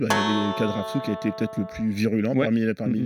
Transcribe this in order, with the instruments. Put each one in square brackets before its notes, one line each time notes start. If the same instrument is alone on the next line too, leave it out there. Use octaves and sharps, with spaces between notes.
[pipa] F#3 A3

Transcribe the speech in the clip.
Bah, Il y a le cas de Rafsou qui a été peut-être le plus virulent Ouais. parmi, parmi Mhm.